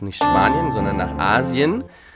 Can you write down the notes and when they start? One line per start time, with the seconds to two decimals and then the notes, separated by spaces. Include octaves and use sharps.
0.21 D2 C3 F3 C4 D4
0.72 D2 D3 F3 C4
1.23 F2 F3 C4